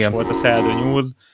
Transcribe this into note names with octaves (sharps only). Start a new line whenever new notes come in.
F#4
E2
F#2 E4
F#2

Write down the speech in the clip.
most volt a Szeldő News,